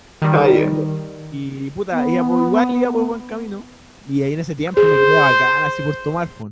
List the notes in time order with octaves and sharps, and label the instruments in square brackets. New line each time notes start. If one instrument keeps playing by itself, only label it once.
[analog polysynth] D#3 G3
[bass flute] B3
[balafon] G#4 [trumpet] C5